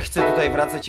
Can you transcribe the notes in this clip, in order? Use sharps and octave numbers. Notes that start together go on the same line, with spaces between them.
D#4 F#4 G#4 A4 B4 E5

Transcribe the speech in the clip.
chcę tutaj wracać,